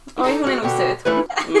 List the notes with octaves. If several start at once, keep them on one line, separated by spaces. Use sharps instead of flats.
D#4 G#4 A4
G#3 F#4
B2 D3 F#4 G4
E3 A3 E4 B4